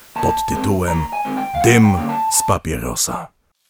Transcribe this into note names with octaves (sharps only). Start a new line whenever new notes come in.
D#2 A5
D#3 G#3 C4
D#2 A#5
G#5
D#3 G#3 C4
G5
F5
F#2 F#5
G5
D3 G3 A#3 C#4
A5
A5